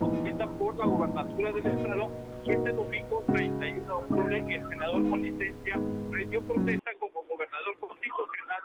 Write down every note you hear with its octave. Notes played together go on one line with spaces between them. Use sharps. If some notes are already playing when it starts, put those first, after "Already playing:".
A#1 G#2 E3 B3 D#4
A#1 G#2 E3 B3 D#4
B2 A#3 D#4 F#4 A#4
B2 A#3 D#4 F#4 A#4
C#3 G#3 D#4 F#4
C#3 G#3 D#4 F#4
G#2 D#3 G#3 B3
G#2 D#3 G#3 B3
A#2 F#3 C#4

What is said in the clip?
contienda por la gubernatura del Estado y este domingo 31 de octubre el senador con licencia rindió protesta como gobernador constitucional